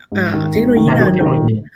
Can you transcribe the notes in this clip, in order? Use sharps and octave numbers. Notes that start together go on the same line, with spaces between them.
G#2
D#3
G#1
D#3
F#3
D#3